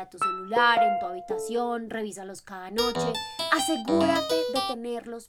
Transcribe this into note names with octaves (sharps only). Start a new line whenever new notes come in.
E6
B4
F5
A4
A#4
E2
A5
E4
G5
G2
C#3
D#5
B4
G4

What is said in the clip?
de tu celular, en tu habitación, revísalos cada noche. Asegúrate de tenerlos